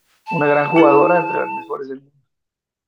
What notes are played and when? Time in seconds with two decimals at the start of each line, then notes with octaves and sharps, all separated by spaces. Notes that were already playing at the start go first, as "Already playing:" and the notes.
0.27 A5
0.76 E4 G#4 B4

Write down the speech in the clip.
una gran jugadora entre las mejores del mundo.